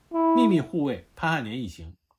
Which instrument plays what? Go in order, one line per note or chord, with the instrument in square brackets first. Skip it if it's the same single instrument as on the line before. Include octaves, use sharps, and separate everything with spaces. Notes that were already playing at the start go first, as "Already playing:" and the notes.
[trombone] E4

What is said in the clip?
秘密护卫潘汉年一行，